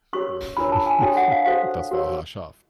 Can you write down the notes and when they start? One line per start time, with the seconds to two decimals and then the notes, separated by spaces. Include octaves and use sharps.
0.13 C#4 F#4 A#4 C#5 C#6
0.57 D4 F4 A#4 C#5 B5
0.72 A5
0.86 G#5
1.01 D4 F#4 A4 C#5 G5
1.17 F#5
1.32 F5
1.46 F#4 A4 C5 F5
1.91 F#4 A#4 C#5